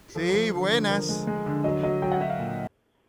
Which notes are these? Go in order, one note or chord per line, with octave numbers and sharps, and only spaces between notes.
F3 A4
F3
D3
D3
F3 A#4
G#3
G#3
D3
F#3 D#5
F#3 D#5
F#3 G5
F#5
F#3 E5
F5
A#2